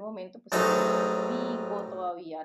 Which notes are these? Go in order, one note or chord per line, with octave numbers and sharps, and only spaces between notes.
A1 G#2 F#3 D#4 A4